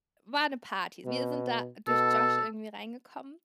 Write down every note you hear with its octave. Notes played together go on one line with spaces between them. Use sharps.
B2
B2 A4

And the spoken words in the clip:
war eine Party. Wir sind da durch Josh irgendwie reingekommen.